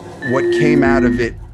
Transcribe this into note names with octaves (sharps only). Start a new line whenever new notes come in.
A6
F4 A#6
A#6
B3 A6
B3 A6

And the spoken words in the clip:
what came out of it